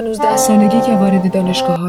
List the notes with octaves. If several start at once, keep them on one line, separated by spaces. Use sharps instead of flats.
D4
D3 C4
D3
D3
D2
D2
D3
C3
C3
D2
C4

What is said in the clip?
19 سالگی که وارد دانشگاه